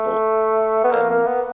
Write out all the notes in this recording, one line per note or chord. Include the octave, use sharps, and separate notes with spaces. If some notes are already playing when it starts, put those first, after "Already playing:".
Already playing: A3
B3
A#3
A#3
B3